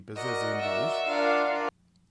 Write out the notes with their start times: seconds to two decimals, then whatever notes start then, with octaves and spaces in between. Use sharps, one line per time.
0.16 F#4 A#4 D5 D#5 F#5
0.61 F#4 A#4 D5 E5 F#5
1.06 D4 F4 A#4 D5 F5 F#5
1.51 D4 F4 A#4 D5 F#5